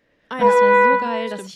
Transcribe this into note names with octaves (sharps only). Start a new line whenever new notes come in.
B4